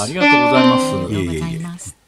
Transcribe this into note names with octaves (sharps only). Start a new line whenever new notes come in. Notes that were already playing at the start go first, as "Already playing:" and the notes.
D4
C4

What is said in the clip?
ありがとうございます。ありがとうございます。